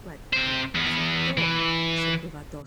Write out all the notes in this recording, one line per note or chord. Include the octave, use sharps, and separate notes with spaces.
C3 C5
E2 B3
E3